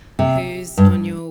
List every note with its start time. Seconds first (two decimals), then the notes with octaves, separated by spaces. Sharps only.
0.19 C3
0.78 G2